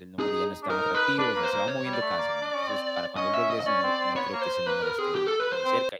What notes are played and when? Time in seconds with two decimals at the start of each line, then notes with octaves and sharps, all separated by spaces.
0.20 D#4 G#4
0.63 D4
0.69 D#4 A#4
0.95 B4
1.18 D4 B4
1.36 A#3
1.44 C5
1.52 A#3
1.68 C#5
1.85 G3
1.93 D5
2.02 A3
2.18 A#3
2.41 D4
2.54 C#4
2.68 C4
3.16 C#4 D#5
3.34 E5
3.50 D#5
3.61 D#5
3.66 C#4 D5
3.83 C4
4.00 C4
4.16 B3 C#5
4.33 A#3
4.41 C5
4.66 A#3 B4
4.82 B3 A#4
4.99 C4 G#4
5.15 G4
5.27 A4
5.40 B4
5.53 C5
5.65 C4